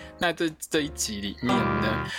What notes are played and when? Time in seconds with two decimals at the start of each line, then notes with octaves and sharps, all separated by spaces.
1.49 D#2 B2 G3 F4 D5 D6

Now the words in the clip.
那这这一集里面呢，